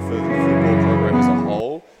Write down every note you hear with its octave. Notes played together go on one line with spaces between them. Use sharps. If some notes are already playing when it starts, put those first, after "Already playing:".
Already playing: F#2 C#3 E3
C#4
B3